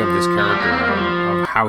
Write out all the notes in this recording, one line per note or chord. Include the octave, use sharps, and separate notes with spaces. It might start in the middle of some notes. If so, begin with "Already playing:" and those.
Already playing: F3
F3
G3
A#3
C4
A#3
G3
F3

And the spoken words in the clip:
of this character um, of how